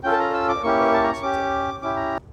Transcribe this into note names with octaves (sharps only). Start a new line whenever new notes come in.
C#4 F4 A4 G5
A5
A#5
E6
D6
A#3 C#4 E4 G4 C#6
A5
A#5
C#6
C#4 G4 D6
C#4 E4 G4 D6
A#5